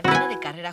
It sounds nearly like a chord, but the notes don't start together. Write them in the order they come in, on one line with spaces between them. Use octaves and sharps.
F#4 E4 B4 G#5